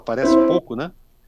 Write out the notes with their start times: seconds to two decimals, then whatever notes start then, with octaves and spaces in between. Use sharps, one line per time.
0.23 C4 E4 C5
0.38 C5